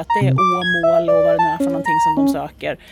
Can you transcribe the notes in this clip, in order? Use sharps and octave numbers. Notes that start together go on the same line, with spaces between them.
A#5
C3
D6
G#6
E5
D5
A5
C#4
A#5
C#4